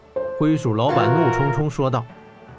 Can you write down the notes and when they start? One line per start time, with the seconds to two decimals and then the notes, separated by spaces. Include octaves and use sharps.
0.16 C5
0.89 A2 E3 F4 F#4 A#4 F5 A5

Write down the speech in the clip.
灰鼠老板怒冲冲说道。